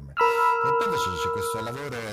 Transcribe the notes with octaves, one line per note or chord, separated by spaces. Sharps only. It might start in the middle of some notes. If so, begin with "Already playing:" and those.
A#4 B5 E6 F6